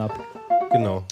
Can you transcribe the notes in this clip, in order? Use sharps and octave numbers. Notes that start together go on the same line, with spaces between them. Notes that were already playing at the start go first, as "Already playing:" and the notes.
A4 A5
A#4 A#5
A4 A5
F4 F5
F#4 F#5
F4 F5
D#4 D#5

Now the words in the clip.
ab. Genau.